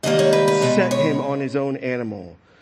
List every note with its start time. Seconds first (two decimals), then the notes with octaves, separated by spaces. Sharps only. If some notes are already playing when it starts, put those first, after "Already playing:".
0.03 G#2 D#3 G3 A#3 D#5
0.19 C#5
0.33 B4
0.48 B4
0.62 B2 G#3
0.91 C#5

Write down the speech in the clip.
set him on his own animal,